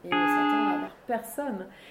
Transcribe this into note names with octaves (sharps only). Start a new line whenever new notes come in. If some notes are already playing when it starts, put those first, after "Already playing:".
D4 G#4